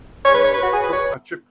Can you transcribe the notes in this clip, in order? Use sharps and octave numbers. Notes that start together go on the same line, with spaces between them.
C#5
B4
C#5
B4
F#4
G#4
B4
C#5